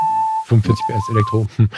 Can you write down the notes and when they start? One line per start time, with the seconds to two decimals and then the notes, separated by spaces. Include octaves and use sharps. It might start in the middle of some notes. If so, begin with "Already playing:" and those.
Already playing: A5
0.68 C6
0.79 A5
0.90 A5
1.01 C6
1.13 D6
1.24 C6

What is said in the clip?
45 PS Elektro.